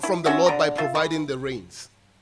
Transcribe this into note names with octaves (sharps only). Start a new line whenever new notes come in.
E4
C#4 F#4 E5
D3 A#5
F4 E5
E3